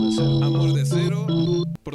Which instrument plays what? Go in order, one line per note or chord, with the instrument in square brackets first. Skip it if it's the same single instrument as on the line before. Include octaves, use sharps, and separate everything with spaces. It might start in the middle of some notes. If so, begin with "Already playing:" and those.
Already playing: [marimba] A3 [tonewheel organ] E4
[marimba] C#3
C#3
[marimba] E3 [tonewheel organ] F4
[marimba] E3 [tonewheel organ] E4
[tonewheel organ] F4